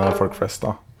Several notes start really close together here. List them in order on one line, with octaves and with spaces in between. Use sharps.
A#4 G#3 G3